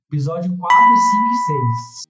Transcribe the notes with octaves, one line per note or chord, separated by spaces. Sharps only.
B5